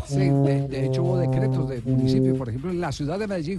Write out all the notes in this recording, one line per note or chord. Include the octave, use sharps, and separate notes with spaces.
C#3
C3
C3